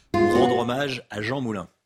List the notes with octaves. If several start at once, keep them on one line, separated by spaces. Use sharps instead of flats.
G#3 F4
B3 F#4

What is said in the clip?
pour rendre hommage à Jean Moulin.